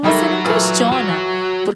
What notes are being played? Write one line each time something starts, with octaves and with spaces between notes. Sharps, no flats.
D#3 F#3 G3 A3
A#2 E3 A3
F#3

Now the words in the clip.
você não questiona por